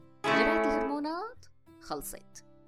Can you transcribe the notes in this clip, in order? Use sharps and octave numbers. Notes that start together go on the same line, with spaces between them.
A3 C#4 E4 G#4